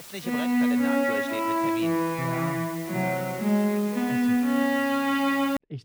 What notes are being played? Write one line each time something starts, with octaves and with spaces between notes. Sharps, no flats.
B3
C#4
E4
E3
F#3
G#3
B3
C#4